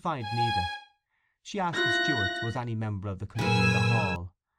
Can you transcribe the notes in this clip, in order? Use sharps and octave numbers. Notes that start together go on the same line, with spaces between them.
G#5
E4 F4 F#6 A#6
F#2 A#2 C#3 B4 G#5 E6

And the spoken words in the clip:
find neither. She asked the stewards was any member of the committee in the hall,